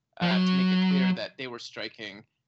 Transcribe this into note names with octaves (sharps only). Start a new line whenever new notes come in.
F3
F#3